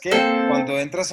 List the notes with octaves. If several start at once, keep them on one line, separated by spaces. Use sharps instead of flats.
A#3 C4 A4